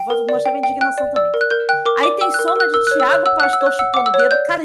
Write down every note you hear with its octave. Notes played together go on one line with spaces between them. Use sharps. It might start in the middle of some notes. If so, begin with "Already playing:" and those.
Already playing: G5
A#4
D5
G5
G5
G5 F#6
D5
D5 E6
A#4
F#6
A#4 G6
G5 F#6
A#4 D6
D5 D6
G5 E6
A#4 F#6
E6
A#4 F#6
A#4 E6
C#5 F#6
E6
C#5 F#6
F#5 E6
F#5 F#6
E6
C#5
F#6
F#5 E6
F#5 D6
E6
C#5
F#6
D5 G6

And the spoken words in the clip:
vou mostrar minha indignação também. Aí tem soma de Tiago Pastor chupando o dedo. Cara,